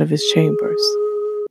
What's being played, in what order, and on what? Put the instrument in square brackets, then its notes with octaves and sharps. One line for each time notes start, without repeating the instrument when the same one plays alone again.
[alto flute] G#4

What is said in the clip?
of his chambers.